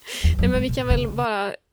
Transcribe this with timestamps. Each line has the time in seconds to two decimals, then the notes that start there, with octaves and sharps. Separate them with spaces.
0.24 E2
0.39 F#2
0.54 G#2
0.69 A#2
0.90 C#3